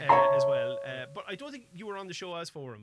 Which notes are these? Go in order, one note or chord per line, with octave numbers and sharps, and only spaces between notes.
C#5 D5 E5 A5 A#5 C6